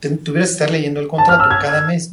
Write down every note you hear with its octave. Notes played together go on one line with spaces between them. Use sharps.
A5
F6
E6
G#6